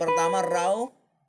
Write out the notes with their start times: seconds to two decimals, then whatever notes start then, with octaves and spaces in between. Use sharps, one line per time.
0.08 B4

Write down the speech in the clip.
pertama Raw